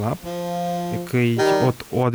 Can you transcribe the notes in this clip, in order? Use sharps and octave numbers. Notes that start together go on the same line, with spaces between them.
F3
D#3 G3